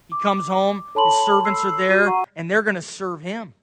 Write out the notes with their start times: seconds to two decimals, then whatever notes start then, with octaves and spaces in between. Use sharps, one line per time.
0.12 D6
0.95 A4 C#5 A5 B5 C6 F#7
1.45 E6 C7
1.89 F#4 D#7
2.06 F#5 A#5 C#6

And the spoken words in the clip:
He comes home, his servants are there, and they're going to serve him.